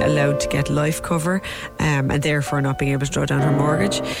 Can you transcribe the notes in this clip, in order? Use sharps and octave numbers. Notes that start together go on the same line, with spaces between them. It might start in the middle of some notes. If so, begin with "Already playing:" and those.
Already playing: A#2 A3 D4 C5 D5
D5
F#5
C2 C3 D#3 A3 D#4 F#5
D5